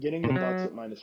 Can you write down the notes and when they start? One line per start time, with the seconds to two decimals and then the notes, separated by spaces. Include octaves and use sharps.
0.24 A#2
0.30 C3
0.36 F#3